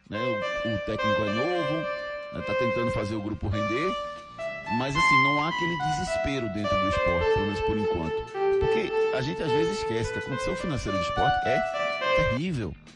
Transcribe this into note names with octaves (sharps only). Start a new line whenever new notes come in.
C5
D5
C5
D5
C5
D5
C5
D5
E5
A5
C6
B5
F#5
E5
D5
C5
A4
A4
A4
A4
G4
A4
A4
A4
B4
C5
D5
D5
F#5
E5
D5
C5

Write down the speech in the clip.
né? O, o técnico é novo, né? tá tentando fazer o grupo render, mas assim, não há aquele desespero dentro do esporte, pelo menos por enquanto. Porque a gente às vezes esquece que a condição financeira do esporte é terrível.